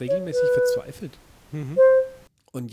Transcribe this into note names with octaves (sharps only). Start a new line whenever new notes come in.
C#5
B4
C5